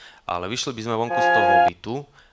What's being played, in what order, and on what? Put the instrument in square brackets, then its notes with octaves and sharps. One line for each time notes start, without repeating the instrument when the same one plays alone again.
[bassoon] F3 [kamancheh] F5 G#5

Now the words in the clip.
ale vyšli by sme vonku z toho bytu